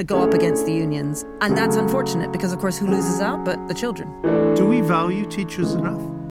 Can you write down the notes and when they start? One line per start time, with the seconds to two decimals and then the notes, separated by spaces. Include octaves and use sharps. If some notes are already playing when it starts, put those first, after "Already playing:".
0.12 D3 A3 C#4 E4 G#4
1.49 C#3 F#3 A3
2.87 F#3 C#4 G#4
4.24 E3 A3 D4
5.62 C#3 E3 G#3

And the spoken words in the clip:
to go up against the unions. And that's unfortunate because, of course, who loses out but the children? Do we value teachers enough?